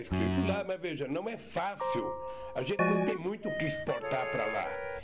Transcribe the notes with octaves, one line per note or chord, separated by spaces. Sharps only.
F#2
C5 A#5 D6
F3 G#3 F#4 D5 G#5
D#5
A#4 D5 C#6
F4 G#4 A4 C#5
A#4 B4 C#5 G5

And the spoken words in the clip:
escrito lá, mas veja, não é fácil. A gente não tem muito o que exportar para lá.